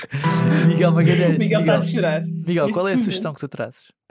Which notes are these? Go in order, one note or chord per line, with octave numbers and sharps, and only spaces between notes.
E3 G3 B4 B5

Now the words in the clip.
Miguel Magalhães. Miguel está a chorar. Miguel, qual é a sugestão que tu trazes?